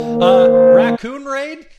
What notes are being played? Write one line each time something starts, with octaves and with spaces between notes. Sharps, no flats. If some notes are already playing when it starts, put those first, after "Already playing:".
Already playing: D#3 A#3
C5
C5